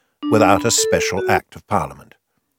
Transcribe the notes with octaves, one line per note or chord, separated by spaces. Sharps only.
D4
D4
B5
A4
F#4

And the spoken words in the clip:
without a special Act of Parliament.